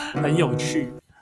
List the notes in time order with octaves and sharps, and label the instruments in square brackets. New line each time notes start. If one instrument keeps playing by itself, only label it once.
[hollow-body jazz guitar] D2 D3 D#3 [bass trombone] B2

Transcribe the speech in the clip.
很有趣。